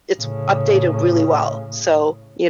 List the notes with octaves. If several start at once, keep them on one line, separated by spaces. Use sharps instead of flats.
A2 C#3